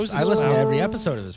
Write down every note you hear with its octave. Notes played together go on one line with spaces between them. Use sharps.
A3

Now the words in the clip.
roses. I listen pal. to every episode of this